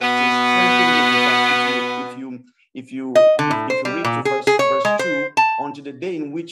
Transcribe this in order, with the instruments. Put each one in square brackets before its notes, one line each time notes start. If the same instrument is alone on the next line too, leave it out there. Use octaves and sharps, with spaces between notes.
[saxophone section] B2 B3
[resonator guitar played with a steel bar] D#5
D3
A2
C5
G3
A#2
G#4
G#4
C#5
G#3
C5
A5